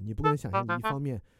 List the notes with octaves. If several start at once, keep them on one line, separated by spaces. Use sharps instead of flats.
A4
G3
F3
A3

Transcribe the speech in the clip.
你不可能想象，你一方面